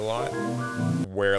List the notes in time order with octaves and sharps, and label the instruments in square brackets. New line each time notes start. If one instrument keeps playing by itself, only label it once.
[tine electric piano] E4 G4 A#4 F5
B2 G#3 A#4 C6 G#6
B3 D5
D6 F#6
A2 C#3 E3 A3 B3 E4
C4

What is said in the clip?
lot, where